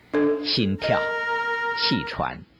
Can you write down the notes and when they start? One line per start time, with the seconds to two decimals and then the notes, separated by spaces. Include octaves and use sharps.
0.14 D4 A4
0.84 A#4 D#5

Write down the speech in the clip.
心跳、气喘、